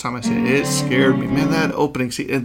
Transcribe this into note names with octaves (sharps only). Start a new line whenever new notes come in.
C#3 F#3 A#3
D3 F#3 C4
C#3 E3 G3 C#4
C3 F3 G#3 C#4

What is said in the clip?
time I seen it, it scared me. Man, that opening scene.